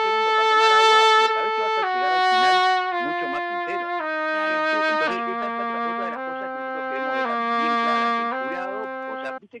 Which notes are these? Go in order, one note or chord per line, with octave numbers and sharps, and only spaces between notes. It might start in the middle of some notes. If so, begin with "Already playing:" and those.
Already playing: A4
A4
F#4
F4
D#4
A#3
C4
A#3
C4